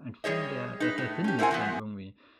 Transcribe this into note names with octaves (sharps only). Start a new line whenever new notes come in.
G3 G#4 C#5 D#5
D#4 B4
A2
C#4 G4
G#2 C4 E4 A#4 F#5 G#5
E3 F3 B3